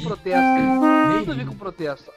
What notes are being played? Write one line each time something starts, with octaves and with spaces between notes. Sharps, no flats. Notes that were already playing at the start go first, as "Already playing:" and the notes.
C4 G5
D#4